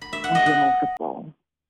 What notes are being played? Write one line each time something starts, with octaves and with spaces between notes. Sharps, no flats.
B5
E5
F#5
D#5
F#5